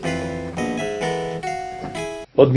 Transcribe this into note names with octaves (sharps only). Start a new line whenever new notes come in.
F2 E3 F4 B4 F5
A#1 B2 D#5
G#2 E5 G#5
E3 G#3 B3 A4 A#4
F#4 F5
E4 G#4 G#5